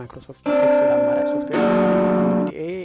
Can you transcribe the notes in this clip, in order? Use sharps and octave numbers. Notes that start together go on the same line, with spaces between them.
C4 D4
F#3 A3 A#3 D4 F#4 G#4